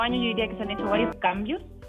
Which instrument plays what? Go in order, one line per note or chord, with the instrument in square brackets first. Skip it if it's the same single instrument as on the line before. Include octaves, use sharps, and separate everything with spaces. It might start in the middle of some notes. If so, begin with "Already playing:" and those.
[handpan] F#3 F#4
G4
D4 E4 B4
[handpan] F3 A#3 A4 [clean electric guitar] E4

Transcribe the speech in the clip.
años yo diría que se han hecho varios cambios